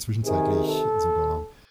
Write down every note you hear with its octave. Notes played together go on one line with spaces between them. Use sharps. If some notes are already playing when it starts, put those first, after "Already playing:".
C3 D#3 G#4
A4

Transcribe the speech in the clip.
zwischenzeitlich sogar